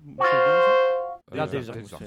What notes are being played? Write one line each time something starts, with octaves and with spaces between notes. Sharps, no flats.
F4 F#4 C5